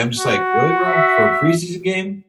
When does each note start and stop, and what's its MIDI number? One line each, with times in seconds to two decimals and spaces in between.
0.20 1.55 66
0.52 0.73 78
0.86 1.52 76
0.86 1.52 88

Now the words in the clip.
I'm just like, really, bro? For a preseason game?